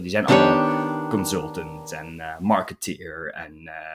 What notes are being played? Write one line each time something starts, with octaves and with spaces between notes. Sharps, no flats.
D#3 B3 D4 E4 G4 C#5